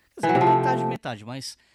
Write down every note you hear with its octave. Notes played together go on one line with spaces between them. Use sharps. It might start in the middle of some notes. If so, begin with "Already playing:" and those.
E3
F#3
C3
F3
A3